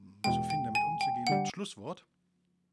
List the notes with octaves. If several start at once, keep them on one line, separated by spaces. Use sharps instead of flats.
E2 B2 G#3 G5
G5
G#5
G5
D3 G3 F#5